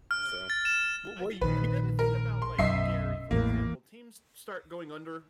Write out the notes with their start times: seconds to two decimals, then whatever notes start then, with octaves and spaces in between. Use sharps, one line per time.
0.11 F6
0.50 A6
0.65 E7
1.41 A#1 D#3 B4
1.99 A#4
2.42 C6
2.59 B1 F#2 D#5 E5 C7
3.31 A1 E2 A2 A#3